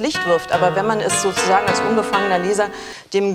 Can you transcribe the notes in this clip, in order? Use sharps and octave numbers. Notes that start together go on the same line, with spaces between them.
F#4
D#3 F#3
F4 G#4 D5
A#3 B3 F4 A4
A3 B3 C#4 F4
F#4 G4 C#5